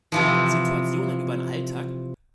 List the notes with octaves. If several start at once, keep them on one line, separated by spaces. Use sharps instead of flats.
C3 E3 F3